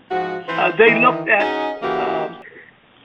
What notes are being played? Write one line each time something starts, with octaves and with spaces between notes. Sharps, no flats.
G#2 F3 F#4
E3 C5
D#3 E3
C#4 D#4 F#4 G#4 D#5
C#3 E3 A#3 F#4 G4